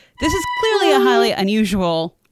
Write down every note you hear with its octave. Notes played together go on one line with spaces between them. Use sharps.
B5
G4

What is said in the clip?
This is clearly a highly unusual